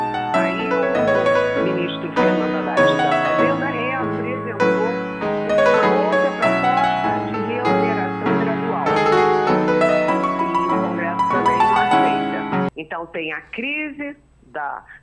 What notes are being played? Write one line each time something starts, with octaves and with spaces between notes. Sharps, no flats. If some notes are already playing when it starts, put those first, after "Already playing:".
Already playing: B2 G#3 D#4 A5
F#5
F#3 C#4 E4 E5
A4
B4
C#5
A2 E3 B3 D#5
C#5
B4
C#5
B4
E3 A3 C#4
F#3 B3 D#4 B4
C#3 E3 B3 D#4 C#5
F#5
E5
D#5
A2 E3 B3 D#4 C#5
A2 E3 G#3
F#3 A3 C#4 E4 B4
D#3 G#3 D#4
D#5
C#5
B4
A4
F#3 A3 D#4 G#4
C#5
B2 F#3 C#4 E4 E5
F#5
G#5
F#5
A2 G#3 D#4 G#5
A4
A2 F#3 C#4 G#4
C#3 F#3 A3 C#4 E4
D#3 G#3 D#4 A4
G#4
A4
F#4
G#4
D#3 F#3 B3 D#4 A4
B4
E5
D#5
F#3 C#4 E4 B5
C#6
B5
B5
A2 F#3 A3 C#4 E4 B5
B5
B2 G#3 B3 C#6
B5
A5
F#5
D#3 G#3 C#4 E4 F#5
C#3 F#3 C#4